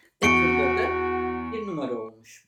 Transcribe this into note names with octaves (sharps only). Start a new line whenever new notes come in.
E2 F#4 C#6 C#7 D7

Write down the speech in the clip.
Apple'da da bir numara olmuş